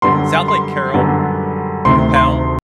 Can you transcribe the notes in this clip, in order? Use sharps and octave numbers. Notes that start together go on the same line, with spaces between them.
F#2 D3 G3 B3 C6
C6
F#2 D3 G3 B3
D2 C3 D#3 C6
C6